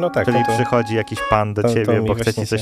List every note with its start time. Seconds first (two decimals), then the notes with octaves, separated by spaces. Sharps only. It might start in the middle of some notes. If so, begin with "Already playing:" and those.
Already playing: C#4 G4
0.31 G#5
1.17 C#5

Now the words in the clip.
No tak. czyli no to, przychodzi jakiś pan do to- to ciebie, mi bo chce ci coś